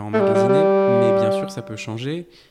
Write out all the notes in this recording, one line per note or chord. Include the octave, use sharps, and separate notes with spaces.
A3
G3
G3
G3